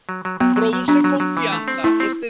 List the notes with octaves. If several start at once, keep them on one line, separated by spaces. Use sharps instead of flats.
F#3
F#3
F#3 B3
F#3
F#3
F#3 D4
F#3
F#3
E3
A3
C4
A3 E4
C4